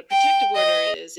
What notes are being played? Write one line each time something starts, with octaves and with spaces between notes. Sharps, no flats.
G5
D#5